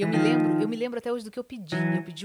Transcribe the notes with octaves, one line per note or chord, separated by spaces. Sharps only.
E3
D#3 F3
E3 F#3